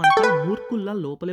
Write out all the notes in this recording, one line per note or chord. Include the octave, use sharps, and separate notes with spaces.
G5
C#6
A4
B4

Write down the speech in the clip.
అంతా మూర్ఖుల్లా లోపలే